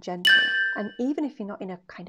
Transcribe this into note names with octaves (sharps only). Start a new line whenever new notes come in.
G6 A6 F#7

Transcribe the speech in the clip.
gentle. And even if you're not in a kind